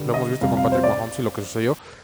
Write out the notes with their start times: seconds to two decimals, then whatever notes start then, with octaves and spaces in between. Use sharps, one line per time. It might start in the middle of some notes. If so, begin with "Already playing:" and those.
Already playing: G2 D3 G3
0.14 D#5
0.41 F2 C3 G3 F5
0.57 F5
0.72 C5
0.84 D5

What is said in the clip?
Lo hemos visto con Patrick Mahomes y lo que sucedió.